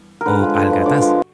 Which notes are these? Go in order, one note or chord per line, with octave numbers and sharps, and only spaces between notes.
D3 A#4 B4
F3 G#3
D3
F3 G#3
D3 D5
F3 G#3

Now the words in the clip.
o algataz,